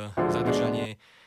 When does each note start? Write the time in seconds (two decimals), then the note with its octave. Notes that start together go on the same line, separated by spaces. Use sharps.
0.17 D2 D3 F3 G#3
0.45 B2 G#3 D4